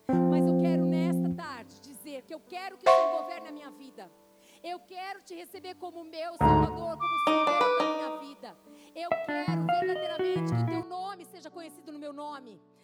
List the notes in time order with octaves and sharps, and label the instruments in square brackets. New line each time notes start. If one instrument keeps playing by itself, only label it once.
[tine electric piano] F3 C4
[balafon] C5 E5 F#5 C6 C#6
[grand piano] D2 G#2 [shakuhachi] A#5
[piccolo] D6
[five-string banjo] D#4
D4
B4
D#4
[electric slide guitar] E5
D4
E3
F5
F#4
D#5
F#4
E3
A#2
E4